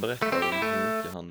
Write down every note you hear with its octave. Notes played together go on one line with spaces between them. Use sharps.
A3
C4
G4
E4
A3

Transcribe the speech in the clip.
berättar om hur mycket han